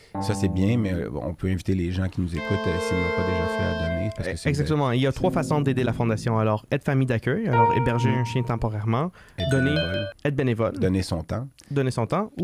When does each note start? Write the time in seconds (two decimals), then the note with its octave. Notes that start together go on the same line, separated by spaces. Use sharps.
0.15 G2
2.36 A3 C5
2.70 A#4
3.75 E5
5.20 A1 B2 C4
7.53 A#2 A#4
9.40 E5
9.51 F#6
9.76 D5
9.94 D5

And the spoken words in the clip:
ça, c'est bien, mais euh, on peut inviter les gens qui nous écoutent euh, s'ils l'ont pas déjà fait à donner. Parce que c'est Exactement. Il y a trois façons d'aider la fondation. Alors, aide famille d'accueil, alors héberger Mm. un chien temporairement, être donner- bénévole, aide bénévole, donner son temps, donner son temps puis